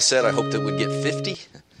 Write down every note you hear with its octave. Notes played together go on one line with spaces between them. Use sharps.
C#3 D#5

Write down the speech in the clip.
said? I hoped it would get 50.